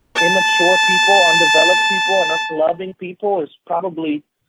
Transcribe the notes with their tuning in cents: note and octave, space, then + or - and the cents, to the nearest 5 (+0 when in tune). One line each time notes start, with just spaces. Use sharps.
A5 -10